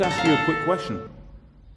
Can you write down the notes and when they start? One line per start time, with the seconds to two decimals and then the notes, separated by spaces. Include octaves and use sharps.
0.03 A4
0.11 A#5
0.18 F5
0.25 A4